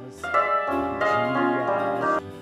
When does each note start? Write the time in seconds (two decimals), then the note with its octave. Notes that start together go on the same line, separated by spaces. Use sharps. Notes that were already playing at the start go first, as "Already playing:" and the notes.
0.24 F5
0.34 G#3 D5 E5
0.67 C#4 F4
1.00 G#3 D#5 F5
1.35 C#4 F4
1.67 G3
2.01 A#3 D#4